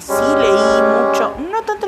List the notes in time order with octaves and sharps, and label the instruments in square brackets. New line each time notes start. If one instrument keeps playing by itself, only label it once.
[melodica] G3 G#3 C#4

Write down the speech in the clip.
sí leí mucho, no tanto